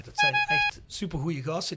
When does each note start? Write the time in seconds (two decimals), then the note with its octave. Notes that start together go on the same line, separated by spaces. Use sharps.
0.18 G#5
0.33 G#5
0.48 G#5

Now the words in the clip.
Dat zijn echt supergoeie gasten.